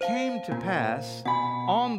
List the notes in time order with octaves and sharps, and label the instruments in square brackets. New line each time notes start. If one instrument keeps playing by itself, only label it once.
[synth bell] C5 F5 A5
[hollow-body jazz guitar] A#2
[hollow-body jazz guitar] B2 B5 [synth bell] F#5 G#5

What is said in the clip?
came to pass on